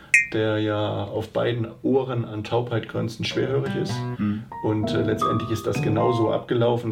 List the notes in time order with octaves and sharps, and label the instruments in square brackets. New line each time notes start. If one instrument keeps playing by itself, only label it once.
[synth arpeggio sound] A#6 C7 D7 D#7
[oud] D#2
G3
B2
[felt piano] A#5
D#2 B2 E5
[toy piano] G4 D6 D#6
[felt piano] E1 D3 D#7
F5 A#5 C6
A#3